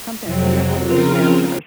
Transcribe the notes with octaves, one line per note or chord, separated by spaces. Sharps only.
F2 C3 F#3 C4
C#3 F3 C4 F4 A#4